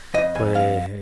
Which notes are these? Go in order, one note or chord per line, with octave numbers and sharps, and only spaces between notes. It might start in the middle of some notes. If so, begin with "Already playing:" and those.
F2 D#5
F2 G#5
F2 F5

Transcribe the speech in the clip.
pues